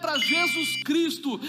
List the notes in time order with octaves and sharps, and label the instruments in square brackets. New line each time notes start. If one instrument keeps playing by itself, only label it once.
[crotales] F#7
C7
D7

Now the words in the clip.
para Jesus Cristo,